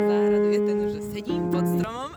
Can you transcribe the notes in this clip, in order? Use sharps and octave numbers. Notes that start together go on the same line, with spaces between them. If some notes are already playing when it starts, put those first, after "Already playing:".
Already playing: G#3
F3
F3